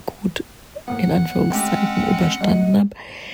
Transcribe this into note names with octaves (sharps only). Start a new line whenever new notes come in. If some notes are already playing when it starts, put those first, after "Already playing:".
A2 A#3 B3 F#5
G#3 A3 C4 C#4 G4 G5
G3 A3 D#5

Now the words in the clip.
gut in Anführungszeichen überstanden habe,